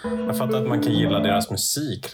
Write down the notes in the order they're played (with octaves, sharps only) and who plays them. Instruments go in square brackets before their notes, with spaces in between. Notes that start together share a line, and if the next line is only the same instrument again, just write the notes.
[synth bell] A3 [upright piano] B4
[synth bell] A3
A4
D4
[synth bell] E3 [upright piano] C5
[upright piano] D5
[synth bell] A3 [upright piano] E5
[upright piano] F5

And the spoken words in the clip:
Jag fattar att man kan gilla deras musik.